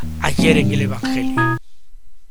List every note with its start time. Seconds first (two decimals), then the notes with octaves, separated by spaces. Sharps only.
0.03 D#2
0.38 E2 F3 F#3 A3 B3 C#4
0.61 G#2 C3 G3
1.03 C4
1.37 B2 E4 A#5 D#6 G#6